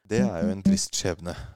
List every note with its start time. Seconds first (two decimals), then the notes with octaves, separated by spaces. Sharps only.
0.18 G3
0.42 G#3
0.66 G3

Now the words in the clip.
det er jo en trist skjebne.